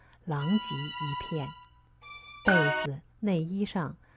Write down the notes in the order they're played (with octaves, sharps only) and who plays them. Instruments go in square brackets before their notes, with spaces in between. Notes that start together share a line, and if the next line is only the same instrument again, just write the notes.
[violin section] B5 F6
D6
[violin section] D#4 F#4 [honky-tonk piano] F#6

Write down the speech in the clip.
狼藉一片。被子、内衣上